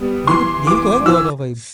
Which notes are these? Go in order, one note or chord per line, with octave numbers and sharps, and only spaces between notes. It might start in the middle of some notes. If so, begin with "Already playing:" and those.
Already playing: G3 B3
E3 C6
E3 D6
E3 E6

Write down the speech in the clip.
यही तो यही तो है गोवा तो का वाइब